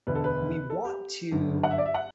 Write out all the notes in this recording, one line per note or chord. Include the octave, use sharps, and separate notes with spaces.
E1 D2 D3 B4
A4
B4
A4
G4
G1 F#2 D3
F#5
E5
D5
E5
F#5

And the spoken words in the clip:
we want to